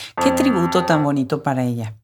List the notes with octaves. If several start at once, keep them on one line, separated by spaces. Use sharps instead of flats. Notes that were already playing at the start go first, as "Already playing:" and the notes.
F2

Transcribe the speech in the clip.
Qué tributo tan bonito para ella.